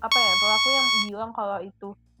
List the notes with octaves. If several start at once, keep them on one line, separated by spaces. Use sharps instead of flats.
C#6